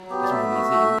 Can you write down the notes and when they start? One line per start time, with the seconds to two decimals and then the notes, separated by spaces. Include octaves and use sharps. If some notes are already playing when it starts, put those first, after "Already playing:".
Already playing: F#3
0.10 B3 G4
0.24 D5
0.30 A3 E5
0.51 F#4
0.71 A3